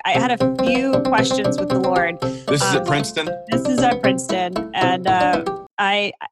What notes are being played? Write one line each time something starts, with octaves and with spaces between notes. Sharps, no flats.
C3
C3 C4
C4
F3
B3
C3 D4
C4
C3 B3
C4
C3 D4
D4
C3 C4
C4
F3 G4
C3 A4
A3 D5
B4
F3 G4
F4
A3
F3
C3 E4
D4
C3 D4
B3
C3 C4
A3 E4
A3 E4
C3 E4
A2 E4
D4
B3 E4
G4